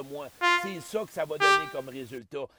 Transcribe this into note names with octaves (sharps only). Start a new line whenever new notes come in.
F4
G4